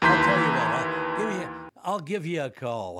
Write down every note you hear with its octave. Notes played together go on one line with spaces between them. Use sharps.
D#2 E3 A#5 C6 G6 B6